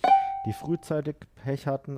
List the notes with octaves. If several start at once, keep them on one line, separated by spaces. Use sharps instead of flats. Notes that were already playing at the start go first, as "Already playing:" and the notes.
F#5 G5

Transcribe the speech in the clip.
die frühzeitig Pech hatten.